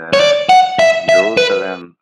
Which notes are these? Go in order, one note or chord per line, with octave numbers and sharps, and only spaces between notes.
C#5
D5
F#5
E5
E5
B4